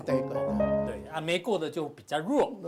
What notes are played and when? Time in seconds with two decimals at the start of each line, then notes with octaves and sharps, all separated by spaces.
0.09 C#3 C5
0.35 C#5
0.47 C#2
0.60 D#5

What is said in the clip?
对对对对啊，没过的就比较弱。